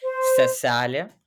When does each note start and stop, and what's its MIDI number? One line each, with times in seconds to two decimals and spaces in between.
0.03 0.51 72